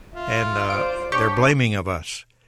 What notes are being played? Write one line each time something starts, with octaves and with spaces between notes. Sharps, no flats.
F4 E5
C5 D5 D7
D4 G4 C#5 C#6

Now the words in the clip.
and uh, their blaming of us.